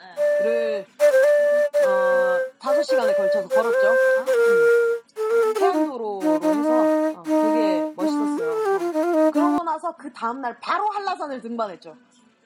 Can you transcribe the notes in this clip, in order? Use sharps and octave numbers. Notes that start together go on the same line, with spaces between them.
D5
D5
C5
D5
D5
C5
D5
C5
C5
D5
C5
A#4
C5
C5
A#4
A4
A#4
A4
A4
G4
D#4
D#4
D#4
D4
D#4
D#4
D#4
D4
A#4
A4
G4
F4
D#4
F4
D#4
D4